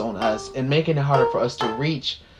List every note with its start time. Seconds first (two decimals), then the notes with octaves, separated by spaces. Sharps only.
0.22 G4
1.14 A#4
1.61 A4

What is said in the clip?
on us and making it harder for us to reach